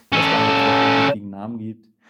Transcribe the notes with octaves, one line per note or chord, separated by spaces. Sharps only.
C#4 A4